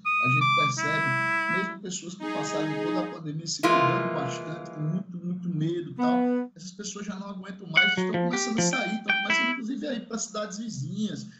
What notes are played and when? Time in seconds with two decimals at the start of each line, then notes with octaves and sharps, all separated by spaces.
0.06 D#6
0.41 D6
0.78 E4
2.19 D#4 G#4
3.63 E3 G#3 A#3 F4
5.99 B3
7.77 F#5
7.97 F#3
8.14 F3
8.33 G4
8.58 F3
8.73 G5
9.10 G5
9.30 E4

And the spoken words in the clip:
a gente percebe, mesmo pessoas que passaram toda a pandemia se cuidando bastante, com muito, muito medo e tal, essas pessoas já não aguentam mais, estão começando a sair, estão começando inclusive a ir para cidades vizinhas.